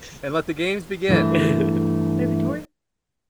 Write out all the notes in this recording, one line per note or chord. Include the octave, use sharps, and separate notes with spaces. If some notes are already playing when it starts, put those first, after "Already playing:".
G2 E3 A3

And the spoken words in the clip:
And let the games begin. Maybe Victoria.